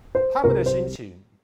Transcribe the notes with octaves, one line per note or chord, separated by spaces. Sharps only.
C5
C2 C3 G3 A#4
C5